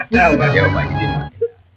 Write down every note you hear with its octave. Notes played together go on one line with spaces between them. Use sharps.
C2 F3 A3 D#7
D2 D3 C#4 D#5
B5
C#2 C#3
G#5
D#3